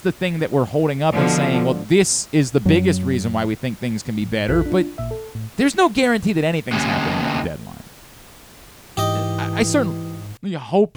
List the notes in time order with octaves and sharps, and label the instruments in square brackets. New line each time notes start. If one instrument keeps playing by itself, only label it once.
[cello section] B2 D3 F3
[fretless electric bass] F#2 F#3
[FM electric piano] A2
A#1 F2 F4 A4 F#6 B6
D4 F4
A1 A#2 E5
A4
A2
[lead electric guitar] D#2 C#3
[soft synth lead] G#2 [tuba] E3 [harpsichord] G4 D#5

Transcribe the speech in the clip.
the thing that we're holding up and saying, well, this is the biggest reason why we think things can be better. But there's no guarantee that anything's happening at the deadline. I, I certainly hope